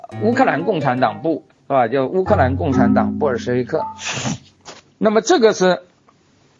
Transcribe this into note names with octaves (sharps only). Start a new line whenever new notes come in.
A2
C4
C#4
D5
D#3
F#2 C3 F3
G#3 A#3 C4 F#4
A5 D#6